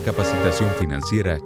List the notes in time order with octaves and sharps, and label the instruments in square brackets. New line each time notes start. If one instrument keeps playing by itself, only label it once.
[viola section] C#4 G#4 A#4 C#5 D5 F5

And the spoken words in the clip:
capacitación financiera